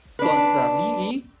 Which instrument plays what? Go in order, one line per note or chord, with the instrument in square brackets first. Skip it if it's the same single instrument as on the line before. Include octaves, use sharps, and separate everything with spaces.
[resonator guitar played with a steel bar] D4 B4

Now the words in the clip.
contra VE